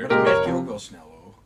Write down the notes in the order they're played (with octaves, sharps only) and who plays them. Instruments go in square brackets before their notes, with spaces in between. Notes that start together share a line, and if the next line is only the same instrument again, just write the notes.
[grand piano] A#2 G#3 G4 A#4
F1 A#4 C#5
C3 F3